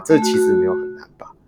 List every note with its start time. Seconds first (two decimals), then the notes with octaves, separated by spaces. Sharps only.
0.10 A3
0.22 F#4
0.34 F#4